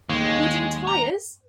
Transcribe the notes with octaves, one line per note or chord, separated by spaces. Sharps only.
D#2 G#3
A#5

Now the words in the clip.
Wooden tyres?